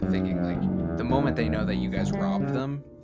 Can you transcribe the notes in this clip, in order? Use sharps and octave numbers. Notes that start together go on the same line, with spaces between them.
F#2
F2
F#1
E2
D#2
D#2
B1
G1
G3
C#3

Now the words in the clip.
thinking, like, the moment they know that you guys robbed them,